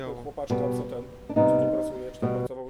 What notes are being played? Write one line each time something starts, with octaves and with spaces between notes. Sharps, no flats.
B2 G3 B3
D4
C3 G3 B3 D#4
B2 G3 B3